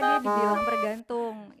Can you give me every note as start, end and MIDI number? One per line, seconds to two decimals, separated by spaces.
0.01 0.17 68
0.01 0.17 75
0.01 0.17 79
0.25 0.53 56
0.55 0.84 74